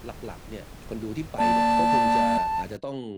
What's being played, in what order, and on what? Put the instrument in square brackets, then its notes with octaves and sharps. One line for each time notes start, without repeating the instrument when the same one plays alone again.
[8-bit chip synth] A#3 D5 [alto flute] A5